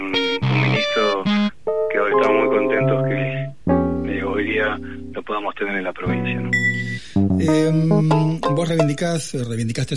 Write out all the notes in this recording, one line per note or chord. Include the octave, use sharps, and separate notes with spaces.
A#4
C2
D5
G#3
A4 D#5
C3 G#4 C6
C#3 E5
F2 B3 C#4 G4
A#2 F#3 B3
B6
G2
F#2
D#4
G#3
E4 G#4 A4
C#3 C5
E5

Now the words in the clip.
un, ministro que hoy estamos muy contentos que eh, hoy día lo podamos tener en la provincia. ¿no? Eh, vos reivindicás, reivindicaste